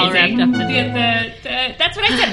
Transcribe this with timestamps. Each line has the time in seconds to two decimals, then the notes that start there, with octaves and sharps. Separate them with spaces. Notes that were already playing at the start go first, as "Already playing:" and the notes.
Already playing: C3
0.14 C3
0.33 B3
0.53 A2 F#5
0.73 A2
0.93 B3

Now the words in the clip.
all wrapped up in the, the, the, that's what I said.